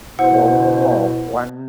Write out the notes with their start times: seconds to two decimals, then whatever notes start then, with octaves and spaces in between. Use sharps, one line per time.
0.19 B2 E4 C5 F#5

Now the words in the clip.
ผมงอกควัน